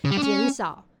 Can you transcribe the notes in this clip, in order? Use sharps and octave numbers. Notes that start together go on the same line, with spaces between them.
C#3
G3
D4
C#4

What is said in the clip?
减少